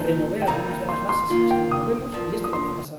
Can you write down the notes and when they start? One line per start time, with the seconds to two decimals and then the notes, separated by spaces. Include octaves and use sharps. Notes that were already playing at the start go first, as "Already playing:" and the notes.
Already playing: A#2 F3 D#4
0.42 G5
0.47 C3 G3 A#3 D#4 A#5
0.89 C6
1.09 C6
1.30 D#3 A#3 F4
1.51 G5
1.71 D#6
2.12 G2 F3 A#3
2.44 D#6
2.53 C6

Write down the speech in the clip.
remover algunas de las bases en las que nos movemos, y esto también ha pasado